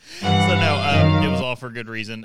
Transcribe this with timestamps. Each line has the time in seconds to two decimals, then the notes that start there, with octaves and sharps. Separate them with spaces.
0.22 G2 E3 F#5
0.56 F5
0.89 F#2 D#3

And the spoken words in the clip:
So no, um, it was all for good reason.